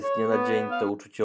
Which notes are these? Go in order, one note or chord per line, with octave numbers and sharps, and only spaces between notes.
C#5
B3
F5